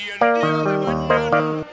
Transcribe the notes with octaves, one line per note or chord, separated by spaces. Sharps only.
A#3 D5 F5
D#3
G3
D#2
A#3 C5 D#5
D#3 D5 F5